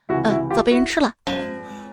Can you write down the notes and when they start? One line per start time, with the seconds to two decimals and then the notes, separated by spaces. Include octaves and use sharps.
0.09 C#2 C3 E3 E4 F#4
0.29 E4 F#4
0.50 F4 G4
0.71 E4 F#4